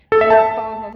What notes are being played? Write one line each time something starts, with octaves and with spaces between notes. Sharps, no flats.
A4
E5
A5